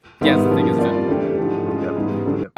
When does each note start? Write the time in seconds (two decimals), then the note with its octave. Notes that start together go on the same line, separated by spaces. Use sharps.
0.21 G#2 D#3 G3 B3 E4
0.50 F3 A#3 C#4
0.79 G3 C4 F4 A#4 D5
1.08 E3 A3 D4 G4
1.38 G#2 F3 A3
1.66 G#3 C#4 F4
1.95 G#2 E3 G3 B3
2.25 D3 F#3 A3 D4